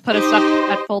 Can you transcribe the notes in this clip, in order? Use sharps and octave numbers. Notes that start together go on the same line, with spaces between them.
D#4 G4 C5 D#5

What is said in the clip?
put us up at full